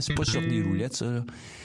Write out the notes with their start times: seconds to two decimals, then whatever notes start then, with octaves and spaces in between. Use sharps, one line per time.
0.10 D3
0.16 F#2
0.22 G#2
0.27 A2
0.33 E3